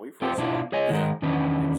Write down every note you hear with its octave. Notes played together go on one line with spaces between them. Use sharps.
C4 F4 G4 A4 C5
B2 D4 E4 F4
G#4 C#5 D#5 G#5
D#3 G#3 A#4
E2 D#3 C#4 D4 B4